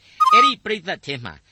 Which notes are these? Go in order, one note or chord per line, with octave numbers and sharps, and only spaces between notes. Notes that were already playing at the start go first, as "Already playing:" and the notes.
D#6
C6
D#6